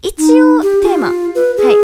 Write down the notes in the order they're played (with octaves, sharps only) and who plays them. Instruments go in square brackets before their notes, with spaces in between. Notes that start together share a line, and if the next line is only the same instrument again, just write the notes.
[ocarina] D#4
G4
F4
B4
G#4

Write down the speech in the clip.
一応テーマ、はい。